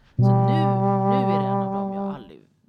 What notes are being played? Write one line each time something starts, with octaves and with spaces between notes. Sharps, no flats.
B2 G3